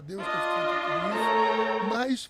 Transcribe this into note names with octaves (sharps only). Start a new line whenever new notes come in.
D4 F4 D#5
A3 A4 A#4 C#5 G5 A#5